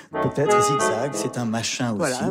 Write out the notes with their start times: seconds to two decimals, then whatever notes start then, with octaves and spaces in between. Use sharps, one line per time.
0.13 F#2 D#3 A3
0.46 B2 G#3 G#4
0.79 G#2 F#3 A3
1.10 G#2 E3 A3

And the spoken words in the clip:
peut-être Zigzag, c'est un machin aussi. Voilà,